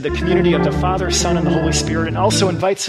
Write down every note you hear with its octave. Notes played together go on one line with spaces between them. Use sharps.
D2 F4
E4
F3 F4
D3 G4
D2
D2
F4
G4
F3
F4
D3 E4
D2
A2
A2
E3 D4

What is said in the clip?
the community of the Father, Son, and the Holy Spirit, and also invites